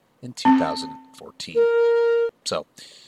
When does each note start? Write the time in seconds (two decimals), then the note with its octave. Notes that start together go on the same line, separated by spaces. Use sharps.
0.45 C4
1.55 A#4